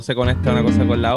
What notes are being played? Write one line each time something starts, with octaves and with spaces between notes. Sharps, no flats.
A1 F2
D3 A3
F#2 G#3 C4 D4
E2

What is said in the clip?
se conecta una cosa con la